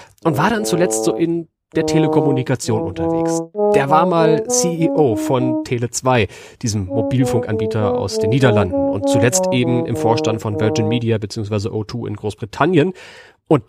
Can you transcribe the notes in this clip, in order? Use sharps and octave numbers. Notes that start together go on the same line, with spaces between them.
G#2
A2
D#3
E3
E3
G#3
F#3
A3
B3
C#4
D#4
D#4
C#4
B3
A3
B3
A3
G#3
C#4
C#4
F#3
E3
D#3
D#3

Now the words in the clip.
und war dann zuletzt so in der Telekommunikation unterwegs. Der war mal CEO von Tele2, diesem Mobilfunkanbieter aus den Niederlanden und zuletzt eben im Vorstand von Virgin Media bzw. O2 in Großbritannien. Und